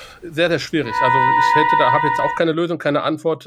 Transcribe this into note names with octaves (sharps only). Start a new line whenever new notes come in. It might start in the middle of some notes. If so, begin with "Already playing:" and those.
B4 A#5